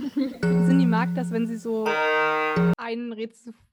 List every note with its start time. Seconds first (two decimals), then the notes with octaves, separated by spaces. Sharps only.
0.43 F3 G#4 F#6
1.86 D#3 A#5
2.56 F3 G#4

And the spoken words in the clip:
Cindy mag das, wenn sie so ein Rätsel